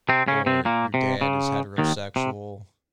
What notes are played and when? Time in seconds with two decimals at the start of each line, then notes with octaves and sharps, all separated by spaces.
0.09 C3 C4
0.28 C#3 C#4
0.46 C3 C4
0.65 A#2 A#3
0.94 C3
1.21 C#3
1.78 D#2 D#3
2.16 C3